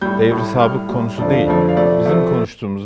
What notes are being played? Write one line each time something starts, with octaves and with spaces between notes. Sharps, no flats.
A2 G3 G6
A2 G3
A2 G3 F6
A2 G3
F2 D3 F3 A3 D5
F5
F2 D3 F3 A3 D5
D5
F5
C3 F3 A3 D5
C3 F3 A3